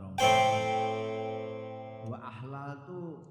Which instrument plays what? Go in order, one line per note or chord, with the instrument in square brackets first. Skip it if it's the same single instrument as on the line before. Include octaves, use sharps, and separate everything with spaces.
[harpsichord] A2 C4 G5